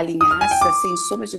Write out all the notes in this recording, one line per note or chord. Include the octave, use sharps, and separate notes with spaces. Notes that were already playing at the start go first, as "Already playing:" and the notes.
D#6
F6
G#5
G5
D6